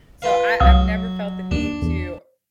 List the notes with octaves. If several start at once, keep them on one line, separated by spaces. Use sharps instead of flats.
F4 B4 F5
C2 F#3 F5 D#6
D#2 D4
E2